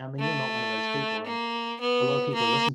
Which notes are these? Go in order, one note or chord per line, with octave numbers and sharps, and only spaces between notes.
A3
A#3
B3
A#3